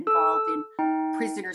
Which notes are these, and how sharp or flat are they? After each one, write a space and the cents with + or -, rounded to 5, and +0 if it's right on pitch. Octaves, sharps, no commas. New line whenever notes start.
A4 -15 E6 +0
D#4 +25 G5 -5